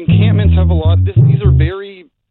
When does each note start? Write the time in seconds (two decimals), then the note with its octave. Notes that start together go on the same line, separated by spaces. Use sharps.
0.08 G#2 E3
0.44 E2
0.85 F#2
1.16 A2 C3 D#3
1.44 D#2 C3